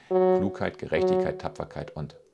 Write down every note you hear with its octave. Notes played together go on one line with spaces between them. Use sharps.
F#3
F#3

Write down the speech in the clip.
Klugheit, Gerechtigkeit, Tapferkeit und